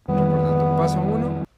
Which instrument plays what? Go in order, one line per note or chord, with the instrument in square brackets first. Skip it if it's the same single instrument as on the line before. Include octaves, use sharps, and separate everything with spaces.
[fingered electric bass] F2 D#3 E3 [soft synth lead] G3 [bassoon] B3